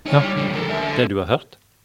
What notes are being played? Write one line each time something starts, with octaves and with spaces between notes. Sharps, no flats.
D#4 C#5
G3
D3 F3
A4 A#4
A#4 E5
D3